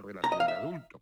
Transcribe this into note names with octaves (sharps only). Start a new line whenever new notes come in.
A#5
D#5
F5
E5